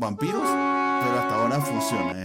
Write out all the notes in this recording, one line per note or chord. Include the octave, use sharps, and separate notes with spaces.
A4
G#4
G4
C#4 F#4
C#4 F4
E4
F4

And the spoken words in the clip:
vampiros. Pero hasta ahora funciona.